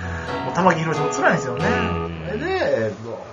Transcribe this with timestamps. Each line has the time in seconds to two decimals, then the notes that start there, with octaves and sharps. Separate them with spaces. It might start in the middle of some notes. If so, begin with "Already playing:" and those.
Already playing: B2 F#3 E4
0.27 B2 F#3 C#4 E4
0.93 E3 B3 D4 G#4
1.59 E3 B3 D4 G#4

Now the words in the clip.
もう玉木宏も辛いんですよね。うんで、えっと、い